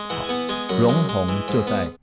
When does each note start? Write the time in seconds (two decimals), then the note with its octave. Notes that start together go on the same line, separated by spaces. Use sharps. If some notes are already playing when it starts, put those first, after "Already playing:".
Already playing: G#3
0.09 E3 F#5
0.24 G#5
0.29 B3 F#5
0.49 G#3 G#5
0.69 F#2 F#5
0.89 G#3
1.09 G#3
1.29 E3
1.48 G#2
1.67 B3